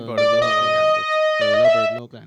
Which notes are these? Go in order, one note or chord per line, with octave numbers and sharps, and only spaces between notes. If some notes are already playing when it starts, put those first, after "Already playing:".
D5
D#5
D5
D#5
E5